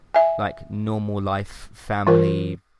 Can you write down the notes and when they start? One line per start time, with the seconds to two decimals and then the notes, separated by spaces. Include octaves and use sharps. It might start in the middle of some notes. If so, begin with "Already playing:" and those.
0.15 E5 G#5
2.07 E3 F4 A#4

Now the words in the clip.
like normal life family